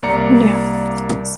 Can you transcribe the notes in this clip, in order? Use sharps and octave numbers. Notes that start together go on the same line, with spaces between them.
C2 A#3 D5 A#5 C#7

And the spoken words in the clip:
yeah